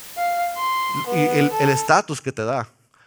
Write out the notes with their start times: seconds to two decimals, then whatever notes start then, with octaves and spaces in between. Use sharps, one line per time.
0.18 F5
0.56 C6
1.07 B3
1.52 A4